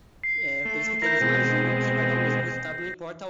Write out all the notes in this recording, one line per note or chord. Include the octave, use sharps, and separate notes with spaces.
C7
A3
E4 A#4 G6 A#6
B2 G#3 C4